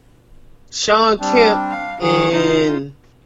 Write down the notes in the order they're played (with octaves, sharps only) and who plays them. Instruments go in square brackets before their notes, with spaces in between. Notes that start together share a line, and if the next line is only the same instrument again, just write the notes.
[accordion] G3 C4 D4
[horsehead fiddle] F5
[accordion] D#3 G#4 [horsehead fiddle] F#3
[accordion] C#3 [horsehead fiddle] D#4 F4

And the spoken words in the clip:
Shawn Kemp, and